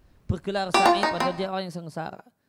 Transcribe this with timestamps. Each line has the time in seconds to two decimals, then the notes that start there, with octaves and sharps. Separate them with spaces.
0.74 G4
0.86 F4
1.03 D#4
1.20 C4